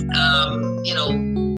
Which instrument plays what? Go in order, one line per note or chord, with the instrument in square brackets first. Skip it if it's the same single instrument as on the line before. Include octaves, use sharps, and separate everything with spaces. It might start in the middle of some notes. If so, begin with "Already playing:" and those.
Already playing: [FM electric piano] C#2 C#3 F#3 A#3
F#5
F5
C#5
A#2 F#3 A#3 C#5
C5
C5
C5
D#2 C#3 G#3 G#4
F#4